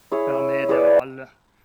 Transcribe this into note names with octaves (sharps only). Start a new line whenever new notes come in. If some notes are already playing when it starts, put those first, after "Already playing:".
E4 G#4 C#5
E4 G#4 B4 D5